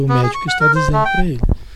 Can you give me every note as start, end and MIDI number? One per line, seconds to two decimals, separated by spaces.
0.09 0.21 59
0.23 0.31 68
0.35 0.44 85
0.48 0.58 78
0.60 0.72 70
0.75 0.88 72
0.93 1.04 57
1.05 1.20 79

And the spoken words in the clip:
o médico está dizendo para ele.